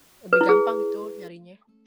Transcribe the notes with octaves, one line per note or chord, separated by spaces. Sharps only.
B4
E4
G#4